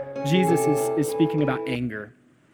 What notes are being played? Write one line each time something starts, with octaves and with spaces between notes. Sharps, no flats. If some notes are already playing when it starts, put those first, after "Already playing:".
Already playing: C#3 C#5
C#4
G#4
C3 A4
E2
E3
E3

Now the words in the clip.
Jesus is, is speaking about anger.